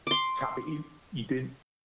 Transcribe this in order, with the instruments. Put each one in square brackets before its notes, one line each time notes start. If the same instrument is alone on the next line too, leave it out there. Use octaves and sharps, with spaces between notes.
[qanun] C6 D6